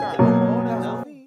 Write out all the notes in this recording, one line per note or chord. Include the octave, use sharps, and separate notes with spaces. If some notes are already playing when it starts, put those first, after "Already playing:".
Already playing: G#5
B2 F#3 A#3